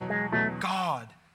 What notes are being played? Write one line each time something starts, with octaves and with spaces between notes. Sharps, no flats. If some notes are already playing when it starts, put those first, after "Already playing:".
Already playing: E2 B2 F#3
G#3
E2 B2 F#3 A3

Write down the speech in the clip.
God